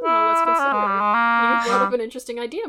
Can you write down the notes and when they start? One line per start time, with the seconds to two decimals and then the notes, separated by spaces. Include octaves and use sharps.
0.04 E4
0.46 E4
0.59 C#4
0.73 G#3
0.87 G3
1.00 G#3
1.14 A#3
1.69 G3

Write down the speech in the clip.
Now let's consider. You brought up an interesting idea.